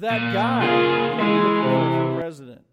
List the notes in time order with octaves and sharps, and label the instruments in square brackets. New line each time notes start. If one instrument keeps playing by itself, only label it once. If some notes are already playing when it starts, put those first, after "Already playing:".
[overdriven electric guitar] A#2
[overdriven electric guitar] C#3 A#3 [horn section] F4 G#4
[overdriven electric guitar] E3 [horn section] G#3
[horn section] C3